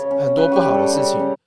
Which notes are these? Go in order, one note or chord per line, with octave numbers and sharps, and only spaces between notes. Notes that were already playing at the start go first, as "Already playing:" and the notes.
Already playing: C#3 C#5
C#4
C#3 B4
F#4 G4
G3
A4
C#3
C#4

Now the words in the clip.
很多不好的事情，